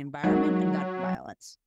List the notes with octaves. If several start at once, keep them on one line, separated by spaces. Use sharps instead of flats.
F#3 G#3 D#4 F#4 A#4